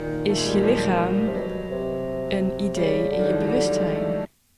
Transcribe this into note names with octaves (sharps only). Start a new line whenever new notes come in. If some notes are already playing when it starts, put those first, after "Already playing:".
Already playing: A#2 D#3
A3
G#3
G3
F#3
F3
F#3
G3
C3
B2 F#3
C3
C#3 G3
D3
D#3
E3
F3
F#3
D3 G3
G3
G#3
A3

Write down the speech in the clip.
is je lichaam een idee in je bewustzijn.